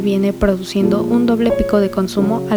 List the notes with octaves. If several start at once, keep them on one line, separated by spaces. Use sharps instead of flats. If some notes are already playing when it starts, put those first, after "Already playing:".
Already playing: C3 F3 G#3
A#2 F3 G#3
C#5
C#3 F#3